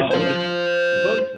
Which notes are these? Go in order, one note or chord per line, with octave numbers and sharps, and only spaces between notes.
C5 F5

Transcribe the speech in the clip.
אה, עוד שבת. נכון?